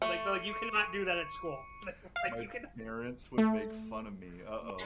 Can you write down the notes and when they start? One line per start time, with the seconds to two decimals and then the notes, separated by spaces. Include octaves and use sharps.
0.02 A3 C#6 C#7
2.16 F5
3.38 A3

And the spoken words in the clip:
Like, like you cannot do that at school. like My you can. parents would make fun of me. Uh oh.